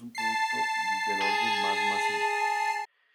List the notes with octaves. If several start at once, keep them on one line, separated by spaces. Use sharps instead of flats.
A5 C7
G#4